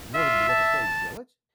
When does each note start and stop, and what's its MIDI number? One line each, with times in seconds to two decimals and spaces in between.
0.15 0.46 65
0.15 0.81 76
0.49 1.09 81